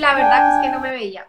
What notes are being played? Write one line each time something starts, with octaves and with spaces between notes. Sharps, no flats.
D4 G5 G#5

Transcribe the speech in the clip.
la verdad que es que no me veía